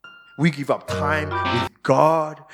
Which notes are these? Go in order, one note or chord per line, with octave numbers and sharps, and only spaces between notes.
F6
F#2 A#4 D#5 F#6
F4 G5 B5 D6 G6
C3 E4